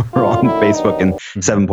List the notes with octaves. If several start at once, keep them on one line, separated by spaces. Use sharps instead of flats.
F#2 D#3 F#3 A3 D4 F4
E4
D#3 F#3 B3 D4 D#4 G4